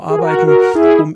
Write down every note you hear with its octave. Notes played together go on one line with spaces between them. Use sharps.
G#4
F#4 A#4
F#4 A#4
E4 G#4